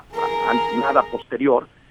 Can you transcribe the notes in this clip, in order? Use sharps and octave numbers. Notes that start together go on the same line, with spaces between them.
G#4 A#4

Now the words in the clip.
a nada posterior.